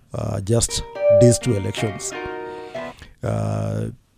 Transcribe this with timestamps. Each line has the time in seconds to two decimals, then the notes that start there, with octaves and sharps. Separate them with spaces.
0.69 A#4
0.95 G4 D5
1.41 A#3 A#4
1.76 C#3 F#4 G4 D#5 F5
2.12 D#4 F4 F#4 A#4
2.74 F3 B3 E5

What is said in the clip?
uh, just days to elections. Uh,